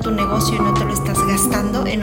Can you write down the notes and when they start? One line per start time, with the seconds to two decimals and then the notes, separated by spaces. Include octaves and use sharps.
0.04 E3 E6
0.18 D6
0.31 C#2 C#6
0.60 C#2 C#6
0.88 C#2
1.16 G3 D6
1.44 B3
1.72 G3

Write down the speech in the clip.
tu negocio y no te lo estás gastando en